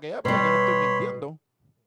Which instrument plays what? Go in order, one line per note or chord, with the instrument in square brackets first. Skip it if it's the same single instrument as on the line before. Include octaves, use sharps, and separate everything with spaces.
[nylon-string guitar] B2 G3 [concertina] C#5 B5 C6